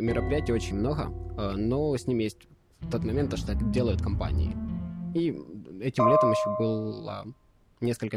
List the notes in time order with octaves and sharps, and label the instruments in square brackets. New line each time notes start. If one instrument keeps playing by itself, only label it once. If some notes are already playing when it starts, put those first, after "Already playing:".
[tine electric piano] G#1 F2 F4 F#4 B4 B6
[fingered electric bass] E3
F#2
A1
C2
G#3
A2
E2
G#1
D#1
A3
F3
[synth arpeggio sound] D#5 C6 D6